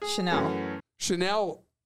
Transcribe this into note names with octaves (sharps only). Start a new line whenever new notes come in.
G#4
F#2 E3 F#3 A3 C#4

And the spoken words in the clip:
Chanel. Chanel,